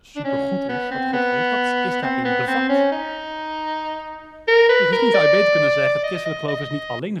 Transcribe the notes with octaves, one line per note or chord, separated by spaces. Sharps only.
D4
C#4
B3
C4
B3
C4
B3
C4
C#4
D#4
A#4
B4
A#4
D5
D#5
D#5
D#5